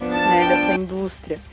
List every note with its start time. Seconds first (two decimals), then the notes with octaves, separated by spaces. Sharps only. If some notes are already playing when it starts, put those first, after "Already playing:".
Already playing: F3 B3 D4
0.11 A5
0.41 G5